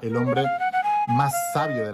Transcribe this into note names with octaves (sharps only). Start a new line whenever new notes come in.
A#4
C#5
F#5
F5
F#5
F#5
G#5
G#5
F5
D#5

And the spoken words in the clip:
el hombre más sabio de